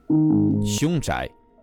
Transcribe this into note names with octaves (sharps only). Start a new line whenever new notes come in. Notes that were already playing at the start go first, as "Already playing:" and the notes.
D#3
G#2
G#2